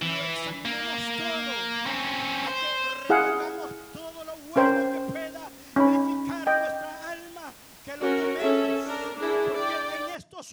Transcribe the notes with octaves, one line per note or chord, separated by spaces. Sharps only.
E3
A#3
C4 C#4
C5
E4 G#4 F5 F#5
C#4 A#4 C5 G5
C#4 D#4 B5
D#5 G5
C#4 F#4 A#4
C#4 G#4 A4 E5
D4 A#4
D4 E4 G#4
D5 G5